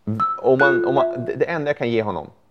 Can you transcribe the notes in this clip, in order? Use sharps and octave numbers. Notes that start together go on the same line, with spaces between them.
E6
F4 A4 F#6
E5